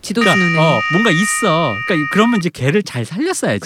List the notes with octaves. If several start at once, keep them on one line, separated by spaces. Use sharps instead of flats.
D#6 A#6 D7 F7